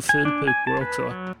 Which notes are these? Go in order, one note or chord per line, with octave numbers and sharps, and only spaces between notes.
G#5
D4
G#5
A5
B4
F#3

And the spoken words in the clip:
fulpukor också.